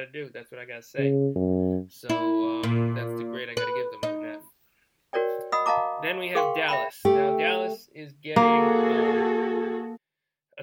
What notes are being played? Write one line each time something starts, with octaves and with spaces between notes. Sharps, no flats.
C#3
F#2
E4
A#2
B4
D#4
F#4 A#4 C#5 D5 G5
D#5 F#5 B5 D#6 E6
D#5 F5 A5 A#5 D6
G#4 A#4 F5 G5 C6 C#6
E5 G5 B5
A3 G4
A#3 F#4 G#4 A4